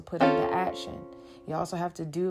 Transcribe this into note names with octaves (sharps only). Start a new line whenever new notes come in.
C4 C#4 F4 A4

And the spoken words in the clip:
put in the action. You also have to do